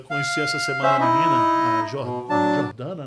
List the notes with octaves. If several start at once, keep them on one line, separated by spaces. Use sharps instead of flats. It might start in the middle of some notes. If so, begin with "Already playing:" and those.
F5
C#4 C5 E5
D#4 E4 D#5
B2
F#3 D4 A5